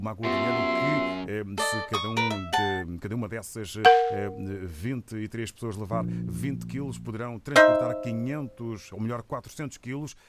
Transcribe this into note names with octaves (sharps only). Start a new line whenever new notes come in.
F#2 B3 F4 G4 E5 C6
A4 D5 D#5
C#6 D#6
A#4 B4
E5
F#5 A5
A#4 F#5
A#1
D#4 C5 E5